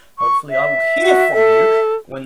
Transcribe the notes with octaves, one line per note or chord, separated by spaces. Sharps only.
C#6
E5
F#4
A4